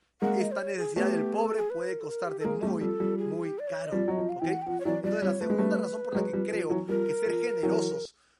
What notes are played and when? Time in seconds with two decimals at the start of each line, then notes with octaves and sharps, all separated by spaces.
0.22 G#3 A#3 F#5
0.41 D#5
0.52 C5
0.59 C#5
0.77 G#4
0.96 A3 B3 G4
1.33 G#4
1.45 A4
1.57 G#4
1.70 B4
1.88 A#4
2.00 A4
2.08 A#4
2.26 G4
2.40 A4
2.44 G#3 A#3 G#4
2.63 G3 A3 G4
2.73 G#4
2.81 F3 G3 A4
3.00 F3 G3
3.18 G#4
3.44 G4
3.59 D5
3.68 C#5
3.87 D#5
3.92 F3 G3 D5
4.08 F#3 D#5
4.18 F3
4.29 F5
4.40 E3 G5
4.48 F#5
4.62 G5
4.66 F3 F#5
4.80 C#5
4.85 E3 F#3 D5
5.04 F3 G3 D5
5.22 F3 G3 C#5
5.40 A3 B4
5.50 G#3
5.58 G3 A3
6.15 F#3 G#3
6.33 F3 G3
6.52 F3
6.70 E3 F#3
6.89 F3 G3 A#4
7.26 F3
7.63 E3 F#3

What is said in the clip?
esta necesidad del pobre puede costarte muy, muy caro. ¿Ok? Entonces, la segunda razón por la que creo que ser generosos